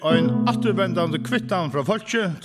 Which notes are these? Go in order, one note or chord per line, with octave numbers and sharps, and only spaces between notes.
B2 A3 B3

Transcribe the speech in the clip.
ein attervendande kvittan fra folket,